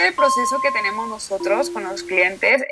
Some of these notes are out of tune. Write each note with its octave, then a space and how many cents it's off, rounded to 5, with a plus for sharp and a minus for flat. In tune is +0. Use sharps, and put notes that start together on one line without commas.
C6 +20
F4 -10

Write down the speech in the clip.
del proceso que tenemos nosotros con los clientes